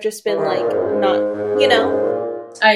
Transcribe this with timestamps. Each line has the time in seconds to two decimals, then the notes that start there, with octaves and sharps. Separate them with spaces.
0.28 E3
0.39 D#3
0.49 A#2
0.60 A#2
0.69 G#2
0.78 F#2
0.86 G#2
1.34 G#2
1.44 G#2
1.56 G#2
1.70 F#2
1.86 G#2
2.03 A#2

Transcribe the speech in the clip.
just been like not, you know, I